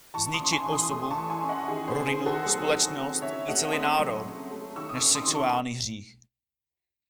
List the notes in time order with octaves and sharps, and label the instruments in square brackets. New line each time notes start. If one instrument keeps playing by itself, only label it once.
[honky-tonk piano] E3 A5 C#6
C6 D#6
C#4
G#5 C6
E3
C6 D#6
A3 C6 D#6
A5 C#6
E3
G#5 C6
C#4
D#5 F#5
D#3 G#4
G#4 C5
C4
G#4 C5
D#3
F#4 A4
F#3 G#4
D#3
C4
C#3 C#5 E5
A3 D#5 F#5
C4 C6 D#6
F#3
C#3
A3
D#3 C#6 E6
D#6
C#6 E6
C#4
C6 D#6
D#3
A5 C#6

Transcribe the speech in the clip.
zničit osobu, rodinu, společnost i celý národ než sexuální hřích.